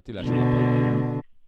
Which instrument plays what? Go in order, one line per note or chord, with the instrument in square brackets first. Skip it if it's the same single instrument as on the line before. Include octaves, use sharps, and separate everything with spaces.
[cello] B2 D3